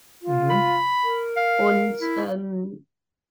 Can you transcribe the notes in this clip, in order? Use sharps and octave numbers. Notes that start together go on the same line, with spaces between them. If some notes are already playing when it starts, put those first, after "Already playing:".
F4
B5
A#4
F5
E4